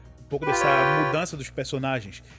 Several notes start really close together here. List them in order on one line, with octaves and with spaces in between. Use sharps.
B4 G4 F4 G5 C#5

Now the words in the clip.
um pouco dessa mudança dos personagens,